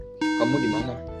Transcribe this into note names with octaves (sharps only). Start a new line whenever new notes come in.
D#4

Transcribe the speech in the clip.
kamu di mana?